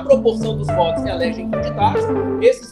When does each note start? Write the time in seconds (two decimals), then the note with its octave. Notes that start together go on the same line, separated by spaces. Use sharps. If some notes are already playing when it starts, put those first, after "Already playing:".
Already playing: C4
0.13 A3
0.41 D3
0.69 G2 E5
0.97 C4
1.25 A3
1.53 D3 D5
1.81 G2
1.95 A4
2.09 C4
2.16 G4